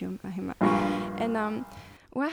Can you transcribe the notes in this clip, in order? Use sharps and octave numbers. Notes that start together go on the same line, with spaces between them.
A#1 G2 F4 C#6